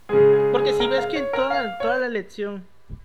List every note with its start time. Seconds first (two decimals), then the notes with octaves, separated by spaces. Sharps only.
0.09 C#3 G#3 G#4
0.33 G#4
0.56 G#4
0.80 A#4
0.98 F5
1.15 C#5
1.33 A#4
1.50 F5
1.80 C#5